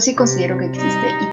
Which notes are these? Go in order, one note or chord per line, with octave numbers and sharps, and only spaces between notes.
C3
G3 D#4